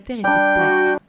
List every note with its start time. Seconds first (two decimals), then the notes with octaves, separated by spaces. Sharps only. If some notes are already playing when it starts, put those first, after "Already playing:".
0.24 G3 D4 G5
0.58 F#4